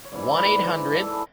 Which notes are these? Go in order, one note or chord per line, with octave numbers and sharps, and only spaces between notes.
C#5
G#2 E3 D5
C5
B4
C5
G#2 E3 D5
A4
E3 G#4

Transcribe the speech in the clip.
1 800